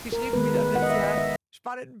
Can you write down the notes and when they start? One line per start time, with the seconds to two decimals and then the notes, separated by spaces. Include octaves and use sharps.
0.12 A#4
0.33 D#3 G#3 B3 B4
0.55 B4
0.75 F#5
0.82 D#5
0.90 E5
1.04 D#5
1.18 E5